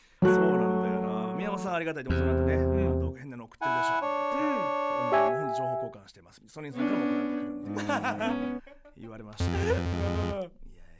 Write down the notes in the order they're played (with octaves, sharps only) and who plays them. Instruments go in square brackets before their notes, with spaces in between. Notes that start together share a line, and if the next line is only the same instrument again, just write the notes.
[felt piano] F#3 A3 F#4 F#6
[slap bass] E2 [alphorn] C3
[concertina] E4 F#5 G#5
D4 C#5
[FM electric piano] G4 E5 G#5
[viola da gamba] B3 C#4 D4
G#2
B3 C#4
[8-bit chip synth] F2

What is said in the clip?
そうなんだよな、宮本さんありがたい。でもその後ね、もうあんた変なの送ってるでしょみたいな言ってたら、そあのもう本当情報交換してます。ソニーさんからも送られてくるんで言われましたね。いや